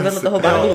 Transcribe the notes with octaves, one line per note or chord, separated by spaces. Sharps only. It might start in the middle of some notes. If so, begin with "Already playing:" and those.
Already playing: C#4
F#2 C#3 F#3